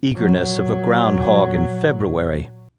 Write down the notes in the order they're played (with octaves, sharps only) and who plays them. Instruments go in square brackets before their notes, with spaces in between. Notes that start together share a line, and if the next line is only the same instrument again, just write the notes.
[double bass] A#2 F#3